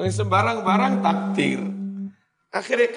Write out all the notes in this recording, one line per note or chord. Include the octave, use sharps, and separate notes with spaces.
G#2
G3